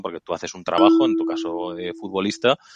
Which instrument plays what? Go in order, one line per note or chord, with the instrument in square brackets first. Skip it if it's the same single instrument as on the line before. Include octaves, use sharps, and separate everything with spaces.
[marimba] E4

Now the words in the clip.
Porque tú haces un trabajo, en tu caso de futbolista,